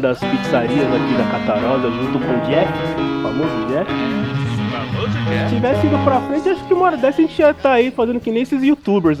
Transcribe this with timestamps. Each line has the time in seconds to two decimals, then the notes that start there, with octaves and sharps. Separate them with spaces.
0.22 G3 B3
0.45 E3
0.68 E3 B3
0.78 D#3
0.88 C#3 B3
0.97 D#3
1.07 B3
1.14 G#2 A#3
1.56 A#3
1.60 B2 B3
2.06 C#3
2.21 E3
2.28 D#3
2.52 E3 D#4
2.65 D#3
2.75 E3 D#4
2.98 C#3 E4
3.43 B2
3.89 C#3 D#4
4.00 A#3
4.12 G#3
4.23 B2
4.34 C#3
4.46 A#2
4.58 G#2
4.68 B2
4.80 B2
4.92 G2
5.04 G#2
5.14 A#2
5.26 G#2 E3
5.72 G2 G#3
5.94 C#4